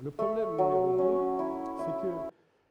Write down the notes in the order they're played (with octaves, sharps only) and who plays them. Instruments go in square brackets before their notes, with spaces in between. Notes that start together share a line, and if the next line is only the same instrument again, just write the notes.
[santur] A3
F#3
C#4
E4
E4